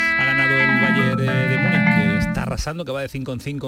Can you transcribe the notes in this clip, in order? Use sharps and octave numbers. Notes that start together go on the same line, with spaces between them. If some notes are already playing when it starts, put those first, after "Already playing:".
Already playing: G#3 B3 E4
A3
G#3 B3
F3 A3
B2
C3
C3 E3 D4
G#3
F3
E3 G#3
F3 A3